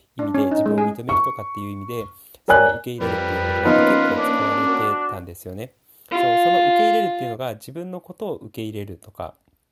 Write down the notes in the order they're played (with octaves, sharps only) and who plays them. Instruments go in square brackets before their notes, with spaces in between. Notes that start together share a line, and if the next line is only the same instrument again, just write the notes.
[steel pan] D4
C#4
D#4
G#3
G#4
[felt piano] C#6
A#4 C#5 D5 G#5 F#6
[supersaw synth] F2 F3 A#4 [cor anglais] G3 [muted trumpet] B4
[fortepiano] F3 B3 D#4 [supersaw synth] A#3 C#4 A#4 [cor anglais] F4
[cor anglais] D4
[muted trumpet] F#4
[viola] F4